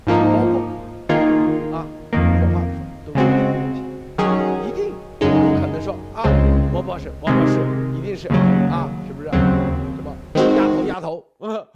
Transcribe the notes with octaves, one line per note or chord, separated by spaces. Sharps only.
G#2 F3 A#3 D#4
D#3 A#3 F4 G#4
F2 D#3 A#3
C#3 G#3 C4 F#4
D#3 F#3 C#4 G#4
F#2 C#3 G#3 D#4
C#2 C#3 G#3 C4
C3 D#3 G#3
D#2 C#3 F#3
D#2 C#3 F#3 C4
D#3 G#3 C4 F#4